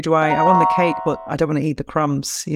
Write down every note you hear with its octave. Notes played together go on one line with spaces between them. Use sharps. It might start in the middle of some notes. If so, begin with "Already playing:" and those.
F#5
A#5
C#5
E5
C6